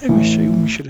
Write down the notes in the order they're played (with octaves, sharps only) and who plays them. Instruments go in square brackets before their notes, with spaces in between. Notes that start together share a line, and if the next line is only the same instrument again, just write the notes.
[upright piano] A2 E3